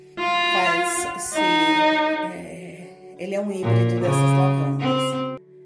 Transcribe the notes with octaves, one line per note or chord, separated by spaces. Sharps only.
F4
D#4
A#2
C#3
C4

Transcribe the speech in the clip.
Faz-se. É, ele é um híbrido dessas lavandas.